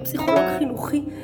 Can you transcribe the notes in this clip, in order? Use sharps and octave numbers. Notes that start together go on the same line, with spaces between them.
D#4
E4
F#3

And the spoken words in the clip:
פסיכולוג חינוכי,